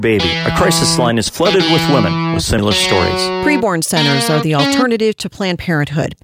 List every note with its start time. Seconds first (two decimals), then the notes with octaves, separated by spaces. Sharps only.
0.20 E3
1.46 E3
1.60 E3
2.71 F#3
3.97 A#3
4.59 C#4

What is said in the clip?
baby. Our crisis line is flooded with women with similar stories. Preborn centers are the alternative to Planned Parenthood.